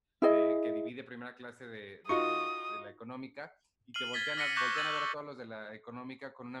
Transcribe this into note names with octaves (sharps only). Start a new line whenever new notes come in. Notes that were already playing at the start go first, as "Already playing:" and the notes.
E4 G#4 D#5
D#4 F4 F#4 C#6 D#6
F6 C7 D#7 F#7
G#6 A6 B6 G7
D6 F6 A#6 B6 C#7 D#7
C#6 D6 F#6 G6 A#6
E6 G6 A6 D#7 F#7